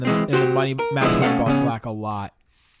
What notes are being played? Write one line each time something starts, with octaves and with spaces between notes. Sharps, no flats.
E3 G#3 C4
F#4 G4 C5
A#4
B1 D3 F3 G#3 B3 E4
A3 C#4 D4 A4 F5 F#5
C#3 B3 C#4